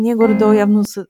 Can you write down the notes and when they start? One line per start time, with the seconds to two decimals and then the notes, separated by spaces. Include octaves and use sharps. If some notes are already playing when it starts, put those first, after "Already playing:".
0.21 G#3 C4